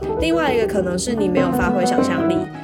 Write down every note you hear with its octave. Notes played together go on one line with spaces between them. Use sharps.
G4
A4
E3 B4
B4
F#2 A4
G4
F#2 G4
A3
D4
D3 C4
B3
A3 B3
B3
G2 C4
E4
F#3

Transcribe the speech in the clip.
另外一个可能是你没有发挥想象力，